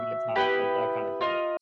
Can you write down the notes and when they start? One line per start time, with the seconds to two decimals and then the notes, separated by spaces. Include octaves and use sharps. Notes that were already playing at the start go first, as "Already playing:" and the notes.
Already playing: F#4 E5
0.36 B3 E4 G4 B4
1.21 F4 A#4 D#5